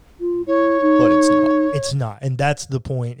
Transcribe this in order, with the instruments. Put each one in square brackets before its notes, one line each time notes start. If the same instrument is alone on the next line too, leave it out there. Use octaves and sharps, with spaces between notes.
[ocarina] F4
[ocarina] E4 [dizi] C#5
[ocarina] D#4